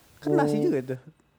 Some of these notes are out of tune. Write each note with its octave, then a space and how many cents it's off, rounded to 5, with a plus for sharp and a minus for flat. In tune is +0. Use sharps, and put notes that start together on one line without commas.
D3 +10